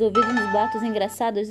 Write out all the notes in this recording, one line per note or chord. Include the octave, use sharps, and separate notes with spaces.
E6
A5
F#5
A5